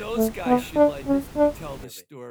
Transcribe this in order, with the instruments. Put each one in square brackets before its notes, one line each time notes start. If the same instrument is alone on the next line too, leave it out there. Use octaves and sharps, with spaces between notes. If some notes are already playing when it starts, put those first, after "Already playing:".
[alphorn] A3
B3
D4
C#4
D4